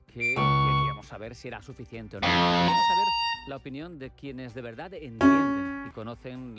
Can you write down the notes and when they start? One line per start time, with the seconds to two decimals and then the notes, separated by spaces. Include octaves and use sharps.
0.20 D7
0.37 C#2 C#6
2.23 F2
2.68 A#5
5.21 C#4